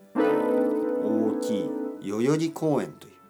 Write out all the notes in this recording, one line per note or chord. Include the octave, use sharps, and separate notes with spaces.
A#3 C4 D4 D#4 A4 B4